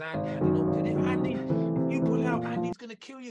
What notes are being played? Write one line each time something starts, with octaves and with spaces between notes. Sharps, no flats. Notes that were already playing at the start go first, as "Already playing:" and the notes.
G#1
F#2 D#3 F#3
G#1
F#2 D#3 F#3
C3
E3 A3
C3
E3 A3
A#2
F3